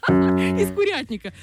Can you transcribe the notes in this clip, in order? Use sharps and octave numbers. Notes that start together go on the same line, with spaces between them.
F#2